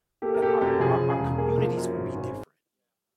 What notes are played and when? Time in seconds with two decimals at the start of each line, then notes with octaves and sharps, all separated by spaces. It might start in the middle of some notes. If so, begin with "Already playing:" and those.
0.22 A#3 G4 A4
0.34 A#4
0.42 A#3 G4 A4
0.61 F#2 G4 A4
0.80 F3 G#4
1.00 C#3
1.10 G#4
1.19 E1
1.38 A#3 G#4
1.58 F3
1.77 F#2
1.96 G#1
2.15 G#1